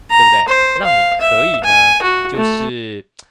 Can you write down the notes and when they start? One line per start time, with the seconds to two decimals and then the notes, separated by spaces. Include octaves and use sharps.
0.10 A#5
0.48 C5
0.85 F5
1.21 E5
1.64 G#5
2.02 F#4
2.37 A3